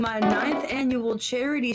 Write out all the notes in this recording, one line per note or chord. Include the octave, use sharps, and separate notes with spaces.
D4 F#4
C#4 E4
B3 D4
C#4 E4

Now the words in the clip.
my ninth annual charity